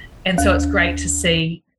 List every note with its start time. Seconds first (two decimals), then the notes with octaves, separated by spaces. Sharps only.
0.38 D#2